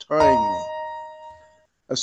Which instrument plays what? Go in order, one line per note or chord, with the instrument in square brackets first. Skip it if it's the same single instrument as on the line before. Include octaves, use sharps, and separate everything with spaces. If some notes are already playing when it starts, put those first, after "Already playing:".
[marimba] D#5 [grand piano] A#5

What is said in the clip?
tying me. As